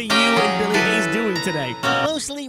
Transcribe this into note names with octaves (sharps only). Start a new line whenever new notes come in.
C#4 G4 F5 G5 G#5 A#5
F#3 G#4
E4 A4 B4 G#5
A#5
B2 A#3 C4 C#4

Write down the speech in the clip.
you and Billie Hayes doing today? Mostly